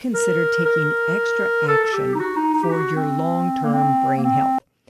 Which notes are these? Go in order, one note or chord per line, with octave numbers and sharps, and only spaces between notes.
A#4
A#4
A4
A4
G4
D#4
F#4
D#4
D#4
G4
F#4
C4
A#3
C4
A#3
C4